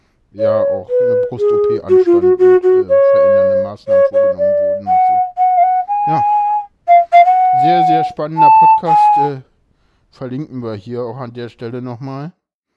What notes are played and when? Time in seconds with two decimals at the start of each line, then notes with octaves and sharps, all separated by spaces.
0.39 C#5
0.89 B4
1.39 G#4
1.89 F#4
2.06 F4
2.22 F#4
2.39 F#4
2.63 F#4
2.89 C#5
3.88 C#5
4.14 C#5
4.38 D5
4.87 F#5
5.38 F#5
5.57 F5
5.63 F#5
5.88 G#5
6.88 F5
7.13 F5
7.25 F#5
8.37 A5
8.87 G#5